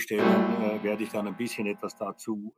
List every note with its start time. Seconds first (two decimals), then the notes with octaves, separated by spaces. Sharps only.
0.18 A#1 F#3 G3 A3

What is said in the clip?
stellen, äh, werde ich dann ein bisschen etwas dazu